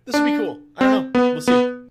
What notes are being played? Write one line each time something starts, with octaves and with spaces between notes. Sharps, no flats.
D4
C4
B3
B3